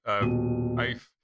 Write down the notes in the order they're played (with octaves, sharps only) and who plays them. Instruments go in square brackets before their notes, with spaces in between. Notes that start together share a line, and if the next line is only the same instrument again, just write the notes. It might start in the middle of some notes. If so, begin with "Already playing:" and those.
[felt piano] D#1 B2 D#7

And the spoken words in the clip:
Uh, I